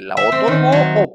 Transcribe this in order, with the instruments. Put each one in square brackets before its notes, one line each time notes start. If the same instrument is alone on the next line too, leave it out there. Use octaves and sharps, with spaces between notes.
[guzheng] E5
C4
D#3
F#3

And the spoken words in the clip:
la otorgó o